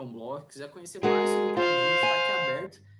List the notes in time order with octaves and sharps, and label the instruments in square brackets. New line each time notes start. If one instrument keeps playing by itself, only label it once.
[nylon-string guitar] G#3 F#4 A#4 [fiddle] G#4
[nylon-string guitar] F4 [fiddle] C5 F5
[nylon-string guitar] G#5